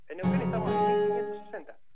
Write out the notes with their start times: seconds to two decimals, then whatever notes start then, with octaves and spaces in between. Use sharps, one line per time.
0.23 F2 C#3 F#3
0.66 G#3 C#4 G#4 D#5